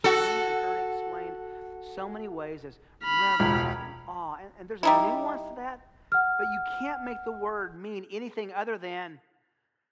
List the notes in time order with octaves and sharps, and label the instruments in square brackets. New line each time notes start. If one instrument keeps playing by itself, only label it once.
[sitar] F#4 A4
[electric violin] B5 F6
[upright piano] E1 C#2
[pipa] G3 D#4 E4
[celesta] F#5 F6